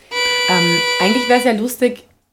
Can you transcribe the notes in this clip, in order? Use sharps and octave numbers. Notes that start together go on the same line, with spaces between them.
B4 D7